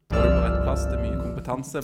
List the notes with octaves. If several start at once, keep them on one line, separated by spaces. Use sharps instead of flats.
G1 C2 F3 D5 E6 F6